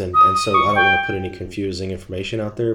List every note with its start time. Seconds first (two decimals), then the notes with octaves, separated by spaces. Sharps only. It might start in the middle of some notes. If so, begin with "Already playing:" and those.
0.14 D#6
0.34 D#6
0.54 C#6
0.75 G5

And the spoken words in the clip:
And, and so I don't want to put any confusing information out there.